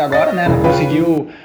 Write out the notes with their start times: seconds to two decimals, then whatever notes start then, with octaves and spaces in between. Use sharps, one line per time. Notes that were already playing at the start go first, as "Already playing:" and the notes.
0.12 C#5 D#5 A6
0.45 E1 C#3 E4
0.64 C#3 F4 B4 C#5 G5
0.90 E3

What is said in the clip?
agora, né? Não conseguiu